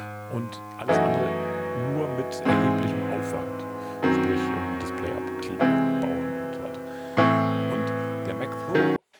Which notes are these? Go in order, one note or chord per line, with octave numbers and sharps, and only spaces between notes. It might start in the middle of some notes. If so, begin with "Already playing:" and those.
Already playing: G#2
F#2 E3 A3 D#4 F#4
G#2 E3 G#3 C4
F#2 D#3 F#3 C4
C3 E3 G#3 C4
A2 E3 C4
D#3 F#3 C#4